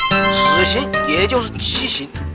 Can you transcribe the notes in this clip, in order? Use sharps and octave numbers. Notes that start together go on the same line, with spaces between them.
G3
G5
D#5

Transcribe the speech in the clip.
死刑也就是极刑，